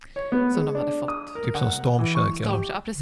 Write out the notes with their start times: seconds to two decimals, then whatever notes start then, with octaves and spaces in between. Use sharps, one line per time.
0.16 C#5
0.32 B3
0.55 G#3
0.75 D4
1.08 D#6
1.35 A#4
1.54 F#5
1.99 E3
2.15 C#6
2.48 G4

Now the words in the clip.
Som de hade fått. Typ som stormkök? stormkök ja, precis.